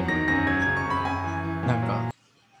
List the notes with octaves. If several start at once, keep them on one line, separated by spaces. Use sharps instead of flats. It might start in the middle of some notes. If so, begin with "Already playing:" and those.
Already playing: E2 F#3
D#3 A#6
F#2 A#6
F#3 G#6
G#6
C#3
C#6
F#2 B5
F#2 G#5
E3
E3
A#2
F#3